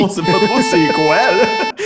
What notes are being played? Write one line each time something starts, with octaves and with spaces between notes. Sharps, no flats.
A4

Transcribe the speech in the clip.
On sait pas trop c'est quoi, là.